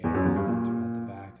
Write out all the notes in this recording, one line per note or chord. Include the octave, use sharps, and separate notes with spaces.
E2
F#2
E2
G2
A#2